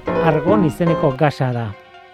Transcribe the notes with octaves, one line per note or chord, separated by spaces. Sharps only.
A#1 C5
B4
A#4
B4
G#2 D#3 G#3
A#1 C5